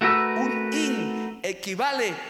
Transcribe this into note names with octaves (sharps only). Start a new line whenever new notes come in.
A3 F#4 A#4 B4 E6